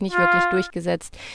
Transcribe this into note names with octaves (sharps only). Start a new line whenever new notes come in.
F4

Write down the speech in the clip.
nicht wirklich durchgesetzt